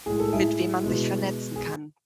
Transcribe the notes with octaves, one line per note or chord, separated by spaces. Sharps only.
A2 G#3 G#4
A4
E4 G#4
B2 G#3
G#4